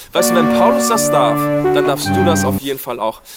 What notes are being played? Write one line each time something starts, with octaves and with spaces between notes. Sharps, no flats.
A#3 F#4 D5
D3
F#4
G2 C#3 G5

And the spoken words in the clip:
Weißt du, wenn Paulus das darf, dann darfst du das auf jeden Fall auch.